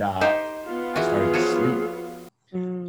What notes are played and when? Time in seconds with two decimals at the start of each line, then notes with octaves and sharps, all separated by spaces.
0.21 D#4 G4 C5
0.65 B3 F4
0.96 E3 F#4 G#4
1.34 F3 F#4 C#5